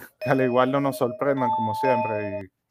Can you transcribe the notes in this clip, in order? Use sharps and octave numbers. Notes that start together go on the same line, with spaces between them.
D#5
A5
D#5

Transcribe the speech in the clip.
que al igual no nos sorprendan como siempre